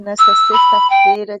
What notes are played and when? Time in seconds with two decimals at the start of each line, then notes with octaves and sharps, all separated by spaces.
0.19 E6
0.53 B5
0.90 G5